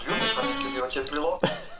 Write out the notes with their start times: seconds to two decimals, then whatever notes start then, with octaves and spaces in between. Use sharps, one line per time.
0.09 F3
0.20 A3
0.42 C#4